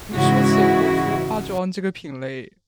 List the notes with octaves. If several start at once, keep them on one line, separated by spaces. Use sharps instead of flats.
G#2 C#3 E3 G#3 E4 F#4